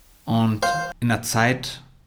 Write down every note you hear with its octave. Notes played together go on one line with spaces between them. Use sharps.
C5 F5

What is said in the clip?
und in der Zeit